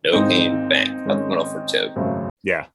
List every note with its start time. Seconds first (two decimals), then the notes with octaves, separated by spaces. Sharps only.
0.13 G#1 G#2 E3 G#3 C4 D#4
1.05 G#2 D#3 G#3 C#4
1.96 G#1 F#2 C#3 F#3 A3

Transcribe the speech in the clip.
No game, bang, up the middle for two, Yeah.